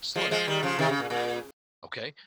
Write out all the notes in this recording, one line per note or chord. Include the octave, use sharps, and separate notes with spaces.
F3 G#3
F3 G#3
D#3 G3
C#3 F3
C3 D#3
C#3
A#2
A#2